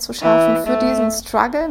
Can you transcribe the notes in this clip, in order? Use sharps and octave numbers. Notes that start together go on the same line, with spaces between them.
E3
A3